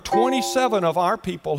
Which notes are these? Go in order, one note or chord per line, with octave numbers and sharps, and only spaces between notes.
F4 C#5 G5